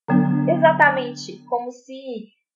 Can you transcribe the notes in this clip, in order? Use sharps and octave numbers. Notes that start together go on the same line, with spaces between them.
D3 F#3 B3 D4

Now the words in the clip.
exatamente, como se